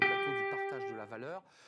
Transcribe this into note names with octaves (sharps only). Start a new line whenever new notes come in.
G4